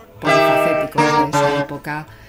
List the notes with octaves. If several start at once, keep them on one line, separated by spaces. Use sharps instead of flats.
D#3 G4 E5
D3 A#3 A#4
C#3